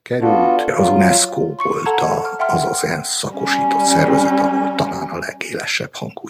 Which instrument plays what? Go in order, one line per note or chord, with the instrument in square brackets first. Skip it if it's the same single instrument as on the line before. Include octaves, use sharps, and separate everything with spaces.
[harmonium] B3 D4 F4 F#4 A4
F#3 F4
[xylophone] C6 C#6 C#7
A4 F#5 A5 A#5 G#6
F6
E5 F#5 G5 C6 F6
[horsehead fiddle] G3 C#4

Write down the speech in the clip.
került. Az UNESCO volt a, az az ENSZ szakosított szervezet, ahol talán a legélesebb hangú